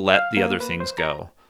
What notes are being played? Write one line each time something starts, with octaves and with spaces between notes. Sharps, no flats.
F5
A#3
B4
C5
A#5